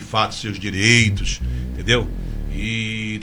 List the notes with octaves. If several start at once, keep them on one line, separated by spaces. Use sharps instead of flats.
G2
F1
B1
F1
D1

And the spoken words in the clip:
fato seus direitos, entendeu? E